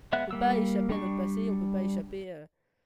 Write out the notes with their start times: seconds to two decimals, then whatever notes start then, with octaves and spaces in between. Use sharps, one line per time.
0.13 G#3 B3 E5 F#5 F#6
0.31 G3 A#3 E6
0.89 G3 D4 C#6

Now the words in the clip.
peut pas échapper à notre passé, on peut pas échapper